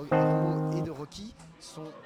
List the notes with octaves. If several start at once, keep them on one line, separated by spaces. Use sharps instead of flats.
D#3 C4 C5 D#5 F#5 A5